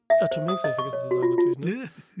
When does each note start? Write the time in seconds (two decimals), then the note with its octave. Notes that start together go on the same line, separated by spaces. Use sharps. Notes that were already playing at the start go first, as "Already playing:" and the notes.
0.10 E5
0.31 C5
0.48 D#6
0.64 D#5
0.79 C#6
0.93 C#5
1.11 F#4
1.23 F4
1.38 F4